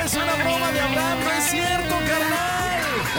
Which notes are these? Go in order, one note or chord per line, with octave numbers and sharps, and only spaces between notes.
D4
C4
D4
F4
F4
D#4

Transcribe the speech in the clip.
es una broma de Abraham, no es cierto, carnal.